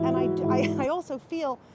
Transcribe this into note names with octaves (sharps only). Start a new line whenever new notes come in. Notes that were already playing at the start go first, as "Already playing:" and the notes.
Already playing: G#2 E3 E4 F#4
F#4
G#2 E3 E4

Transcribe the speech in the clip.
And I, I also feel,